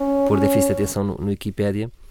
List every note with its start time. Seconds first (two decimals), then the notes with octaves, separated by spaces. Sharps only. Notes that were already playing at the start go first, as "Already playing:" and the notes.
Already playing: C#4
0.31 C#4